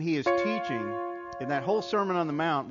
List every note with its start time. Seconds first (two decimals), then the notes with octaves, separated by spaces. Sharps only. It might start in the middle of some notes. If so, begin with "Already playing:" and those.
0.26 F4 C#5 C#7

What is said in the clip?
he is teaching in that whole Sermon on the Mount,